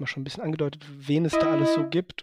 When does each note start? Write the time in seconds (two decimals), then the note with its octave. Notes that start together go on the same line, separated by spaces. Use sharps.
1.33 E4 D#5